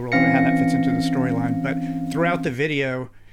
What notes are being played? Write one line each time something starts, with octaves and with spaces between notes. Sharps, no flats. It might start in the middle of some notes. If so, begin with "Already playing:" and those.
E3 C4 C#4 F5 A#6 C#7